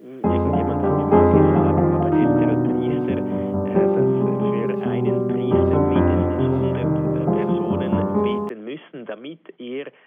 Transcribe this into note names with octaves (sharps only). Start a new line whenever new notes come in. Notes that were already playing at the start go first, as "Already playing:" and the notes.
F2 G#3 G#4
D3
F3 F4
D3
G3 G4
D3
F2 G#3 G#4
D#3 G3 G4
F2 F3 F4
D#3 F3 F4
G3 F4
D#4
B2 D4
D#4
B2
B2
D3
G2
G2
G2
F3 G3 G4
C3
G#3
G#3
G3
B2
G3
B2
F2 G3 G4
D3
F2
F2
C3
G3
D#3
G3
F3 G#3 F4
F3
G2
G2
G#3